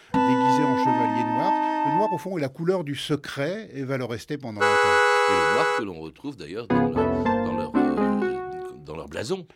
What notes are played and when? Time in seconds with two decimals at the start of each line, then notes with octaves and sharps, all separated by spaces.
0.14 C4 B4 A5
0.85 D#4
4.61 G#4 B4 C#6 E6 F#6
6.70 G#1 C#3 F3 B3 G#4
6.94 C2 F2 B3 C#4 A4 E5
7.25 G1 A#3 C5 A5
7.74 A3 C4 D4 F#4
7.97 G#3 C4
8.22 F#4